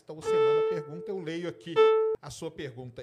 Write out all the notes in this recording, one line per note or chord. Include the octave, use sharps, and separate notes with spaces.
A4
A4